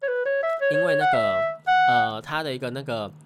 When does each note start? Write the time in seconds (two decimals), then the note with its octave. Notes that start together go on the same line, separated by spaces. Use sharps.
0.03 C#5
0.08 B4
0.26 C#5
0.43 E5
0.61 C#5
0.74 C#5
0.88 C#5
1.01 F#5
1.14 E5
1.68 F#5